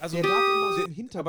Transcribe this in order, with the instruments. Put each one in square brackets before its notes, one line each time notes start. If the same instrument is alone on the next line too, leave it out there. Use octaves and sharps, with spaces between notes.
[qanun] G4 [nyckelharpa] D#6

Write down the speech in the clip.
Also, der darf immer so im Hintergrund.